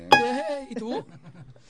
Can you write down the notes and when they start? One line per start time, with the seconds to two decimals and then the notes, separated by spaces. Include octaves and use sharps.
0.12 G#5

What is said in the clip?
Eh, I tu?